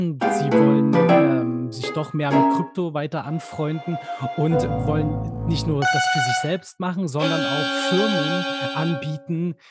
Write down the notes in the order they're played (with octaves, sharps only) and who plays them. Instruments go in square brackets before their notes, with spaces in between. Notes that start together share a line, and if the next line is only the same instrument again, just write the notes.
[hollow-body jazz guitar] G#3 B3 G4 F5 G5
A3 E4 G#4 B4
F3 G4 B4
C4 E4 G#4 D5 E5 G5
G#4
C#4 G#4 A#4 E5
[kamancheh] F5
[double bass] A1 [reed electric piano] D3 B3 F#5
[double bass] A1
[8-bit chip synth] F#5 F#6
[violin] C#4 G5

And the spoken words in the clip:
sie wollen ähm, sich doch mehr mit Krypto weiter anfreunden und wollen nicht nur das für sich selbst machen, sondern auch Firmen anbieten,